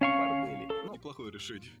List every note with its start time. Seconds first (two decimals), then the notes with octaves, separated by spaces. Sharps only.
0.01 C#4 F5 C#6
0.70 A4